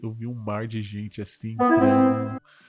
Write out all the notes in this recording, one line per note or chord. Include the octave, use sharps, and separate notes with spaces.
B3
E4
C4